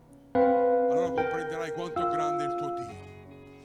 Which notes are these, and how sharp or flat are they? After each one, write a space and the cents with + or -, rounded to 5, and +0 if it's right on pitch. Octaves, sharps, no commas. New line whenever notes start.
C4 +10 B4 +0 F5 +5
A#4 +0 G5 +0
F4 +0 F5 +0 E6 +0